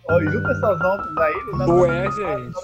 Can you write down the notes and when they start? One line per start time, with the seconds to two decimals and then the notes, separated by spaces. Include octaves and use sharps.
0.09 G2 D#3 F6
0.27 F#6
0.45 F6
0.63 E6
0.81 F6
0.99 E6
1.17 D#6
1.35 D6
1.52 C#2 B2 C#6
1.70 D6
1.89 F6
2.06 D#6
2.25 D#6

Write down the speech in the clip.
Ó, junta essas notas aí, não dá, pra, Ué, não gente. dá